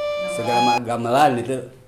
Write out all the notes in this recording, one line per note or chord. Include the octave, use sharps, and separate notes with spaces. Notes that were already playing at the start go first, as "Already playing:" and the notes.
Already playing: D5
G#5